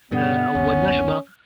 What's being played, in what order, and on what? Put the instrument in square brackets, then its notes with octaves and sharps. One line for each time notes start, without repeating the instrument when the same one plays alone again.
[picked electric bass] G2 B2 D3 [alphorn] G3 [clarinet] B3
[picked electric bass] G1 D#2 [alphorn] C#4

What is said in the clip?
آه، أو النجمة